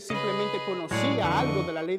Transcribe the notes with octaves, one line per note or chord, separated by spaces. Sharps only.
C#3 G#4 B4 D#5
A2 F#3 G#3 G#4 C#5 D5
F2 D3 E3 D#5 C#6